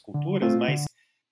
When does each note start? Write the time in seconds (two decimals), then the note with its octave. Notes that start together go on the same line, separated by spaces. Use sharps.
0.14 D3
0.42 A3 C4 F4
0.68 D3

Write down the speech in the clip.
culturas, mas